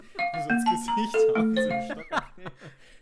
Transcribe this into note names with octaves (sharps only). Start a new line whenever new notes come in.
F5
F5
A#3
A5
A#5
A4
A3
C5
F5